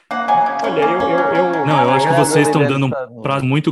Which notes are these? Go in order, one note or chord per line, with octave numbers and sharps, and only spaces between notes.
A#3 F#5
F#3 G#5
C#3
C#4
A#3
C#4
F#3
C#4
F#3
C#4 A#5
G#5
F#3 A#5
C#4
F#3
G#3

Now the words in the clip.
Olha, eu, eu, eu Não, eu acho eu que vocês estão dando um prazo muito